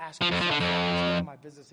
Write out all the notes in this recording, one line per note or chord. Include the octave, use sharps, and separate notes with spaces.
F3
F2
F3
D3
F2